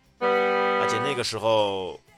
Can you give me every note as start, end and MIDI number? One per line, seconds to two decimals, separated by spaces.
0.21 1.17 55
0.21 1.17 59